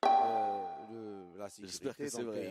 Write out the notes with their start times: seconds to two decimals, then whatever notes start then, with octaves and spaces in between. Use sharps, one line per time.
0.03 E5 G5